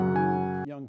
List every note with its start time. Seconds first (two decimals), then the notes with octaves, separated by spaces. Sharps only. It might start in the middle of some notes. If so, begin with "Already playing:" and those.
Already playing: F#2 C#3 F#3 F#5
0.16 G#5